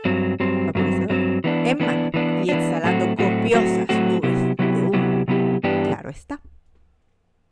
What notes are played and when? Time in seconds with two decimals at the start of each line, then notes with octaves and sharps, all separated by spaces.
0.05 G2 F#3 C4
0.40 G2 F#3 C4
0.75 G2 F#3 C4
1.09 G2 F#3 C4
1.44 E3 B3 D4
1.80 E3 B3 D4
2.14 E3 B3 D4
2.49 E3 B3 D4
2.84 A2 F#3 A3 C4 F#4
3.19 A2 F#3 A3 C4 F#4
3.53 A2 F#3 A3 C4 F#4
3.89 A2 F#3 A3 C4 F#4
4.23 C3 F#3 B3 E4 G4
4.59 C3 F#3 B3 E4 G4
4.93 C3 F#3 B3 E4 G4
5.28 C3 F#3 B3 E4 G4
5.63 G2 E3 B3 D4 G4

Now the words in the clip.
vaporizador, en mano y exhalando copiosas nubes de humo. Claro está.